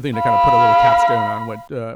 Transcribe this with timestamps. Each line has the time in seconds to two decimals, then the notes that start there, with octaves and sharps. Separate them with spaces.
0.19 F5 B5